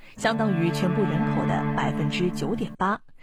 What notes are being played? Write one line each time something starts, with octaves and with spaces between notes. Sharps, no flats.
D3 A3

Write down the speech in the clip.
相当于全部人口的百分之九点八，